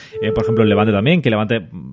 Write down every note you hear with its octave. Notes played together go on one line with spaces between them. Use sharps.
A4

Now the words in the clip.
eh, por ejemplo el Levante también, que Levante